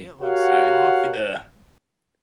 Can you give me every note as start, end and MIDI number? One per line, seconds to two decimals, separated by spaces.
0.22 1.15 66
0.22 1.15 67
0.22 1.15 70
0.22 1.15 73
0.22 1.15 77
0.22 1.15 78